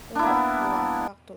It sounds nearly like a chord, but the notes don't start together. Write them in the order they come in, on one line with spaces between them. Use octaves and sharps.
D4 E4 A#3 B3